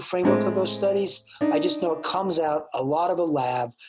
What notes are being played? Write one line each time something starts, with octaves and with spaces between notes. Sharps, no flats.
A2 G#3 C4
D4 D#4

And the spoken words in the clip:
framework of those studies i just know it comes out a lot of a lab